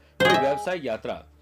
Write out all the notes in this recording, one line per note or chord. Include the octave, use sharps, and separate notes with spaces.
G#4 C5 D#5 E5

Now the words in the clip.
कोई व्यवसाय यात्रा